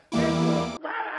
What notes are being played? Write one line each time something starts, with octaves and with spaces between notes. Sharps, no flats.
E2 E3 G3 A#3 E4 D6